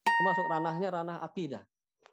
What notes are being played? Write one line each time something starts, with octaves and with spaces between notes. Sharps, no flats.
A#5